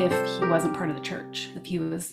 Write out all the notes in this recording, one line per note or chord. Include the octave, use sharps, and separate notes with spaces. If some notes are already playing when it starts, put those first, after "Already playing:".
Already playing: C3 G3 F4 G4
A4 C5
G4 A#4